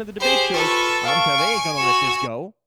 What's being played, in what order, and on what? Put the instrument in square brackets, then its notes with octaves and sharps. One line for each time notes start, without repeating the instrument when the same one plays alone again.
[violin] G4 G#4 [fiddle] C5
[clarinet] F4 [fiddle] A4 B4 [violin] C#6
[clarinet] F5 [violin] C#6 D7
[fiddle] G#5
[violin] F#4 E6 [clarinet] C#6